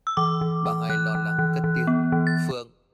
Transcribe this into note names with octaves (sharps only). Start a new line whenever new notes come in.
E6
E3 D6
E3
E3
E3 F#6
E3
E3
E3
B3
E3
A6